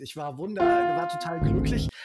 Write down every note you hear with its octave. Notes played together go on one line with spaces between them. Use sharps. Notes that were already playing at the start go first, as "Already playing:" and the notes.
F4
G#1 D2